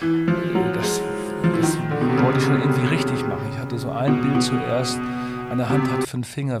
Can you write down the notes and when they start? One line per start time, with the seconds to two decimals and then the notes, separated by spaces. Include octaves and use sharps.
0.01 E3
0.28 F3
0.55 F#3
0.82 G#3
1.44 F3
1.53 E3
1.63 D#3
1.91 D3
2.01 B2
2.10 C3
2.18 C#3
4.08 B2
4.35 B2
5.70 C3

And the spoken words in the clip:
äh, das, das wollte ich schon irgendwie richtig machen. Ich hatte so ein Bild zuerst. Eine Hand hat fünf Finger.